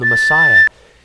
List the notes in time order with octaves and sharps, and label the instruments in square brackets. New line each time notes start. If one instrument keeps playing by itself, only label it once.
[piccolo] A6